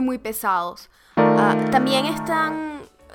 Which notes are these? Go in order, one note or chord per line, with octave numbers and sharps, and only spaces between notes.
D#3 A3 F4 A#4 D5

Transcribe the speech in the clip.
muy pesados. Uh, también están,